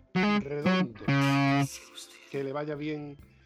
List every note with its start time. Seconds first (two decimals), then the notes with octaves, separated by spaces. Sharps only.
0.16 F#3
0.23 G#3
0.66 F#3
1.09 C#3